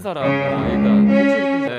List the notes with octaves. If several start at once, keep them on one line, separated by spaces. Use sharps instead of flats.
C#3
C#2
C#4